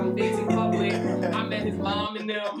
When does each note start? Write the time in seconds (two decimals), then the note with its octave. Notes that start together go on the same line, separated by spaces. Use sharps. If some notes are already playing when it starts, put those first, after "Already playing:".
Already playing: A2 F#3 B3 B4
0.20 A4
0.34 G#4
0.48 A2 F3 A3 F4
0.62 F4
0.76 F4
1.04 A2 F#3 B3 D4
1.61 F#2 F3 G#3
1.80 D4
1.88 F4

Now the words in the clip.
on dates in public. I met his mom and them.